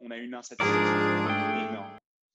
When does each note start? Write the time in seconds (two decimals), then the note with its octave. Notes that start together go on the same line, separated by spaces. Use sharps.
0.60 G#2 F3 D4 G#4 A#4 D5
1.26 A3 G5